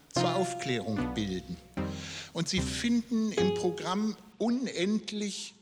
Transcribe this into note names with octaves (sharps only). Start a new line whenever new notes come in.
C3 F3 C4 D#4 F4
B1 B2 B3 D4
F2 D#3 G3 C4
D2 C3 G3 C4
G2 F3 C4 G4 G#4